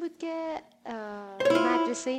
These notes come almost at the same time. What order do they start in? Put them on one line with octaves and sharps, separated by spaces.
C5 C#5 E4 F4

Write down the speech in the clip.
بود که مدرسه ای